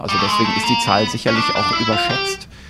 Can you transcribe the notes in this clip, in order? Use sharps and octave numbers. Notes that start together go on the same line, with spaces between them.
G3
A3
G#3
A3
A#3
B3
C#4
D4
D4
E4
F4
G4